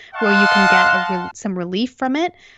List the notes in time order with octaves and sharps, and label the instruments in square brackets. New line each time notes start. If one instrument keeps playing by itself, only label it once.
[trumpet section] D#5 F5 F#5 A5 C6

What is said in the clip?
where you can get a re- some relief from it,